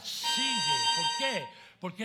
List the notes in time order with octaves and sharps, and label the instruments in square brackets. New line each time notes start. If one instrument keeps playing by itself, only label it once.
[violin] A#5 G6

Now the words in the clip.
sigue. ¿Por qué? Porque